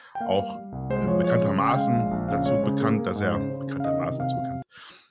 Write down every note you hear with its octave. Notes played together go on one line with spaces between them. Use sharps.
G5
A#3 F5
G3
G3
C2
G#3 C5
F3 C#5
G#3 C#5
C#3
C#3
G5
G#3 F5
A#1
A#1
C#3 F5
G#3 C#5
C#3 C5
A#3 G#4
A#3
G#2
C#3 C5
C#3
C#3
F5
D#3 D#5
C3 D#5
C3 F5
C3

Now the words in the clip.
auch äh, bekanntermaßen dazu bekannt, dass er bekanntermaßen dazu bekannt,